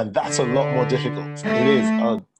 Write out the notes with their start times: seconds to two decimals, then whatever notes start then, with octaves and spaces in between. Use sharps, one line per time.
0.24 D3
1.45 A3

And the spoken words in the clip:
And that's a lot more difficult. It is a